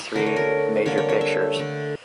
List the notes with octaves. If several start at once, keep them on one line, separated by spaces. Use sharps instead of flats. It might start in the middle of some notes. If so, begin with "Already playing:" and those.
D3 A3 A#4
C#5
A#4
D3 G3 A#3 C#5
C#5
C#5
E5
D3 A3